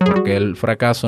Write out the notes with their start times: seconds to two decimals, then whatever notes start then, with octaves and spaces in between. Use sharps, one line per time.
0.01 F#3
0.06 G#4
0.11 G3
0.16 F#4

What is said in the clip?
porque el fracaso